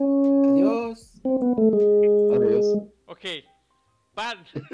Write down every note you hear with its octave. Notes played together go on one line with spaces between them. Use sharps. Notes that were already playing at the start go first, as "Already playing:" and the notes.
Already playing: C#4
C4
B3
A3
G#3